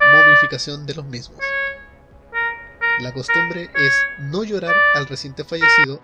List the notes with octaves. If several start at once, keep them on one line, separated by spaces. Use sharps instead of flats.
D5
C#5
A#4
A#4
A#4
C#5
D5
A#4